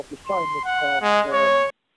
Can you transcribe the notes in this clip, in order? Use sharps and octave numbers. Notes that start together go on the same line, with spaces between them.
C6
F#5
G#3
C#5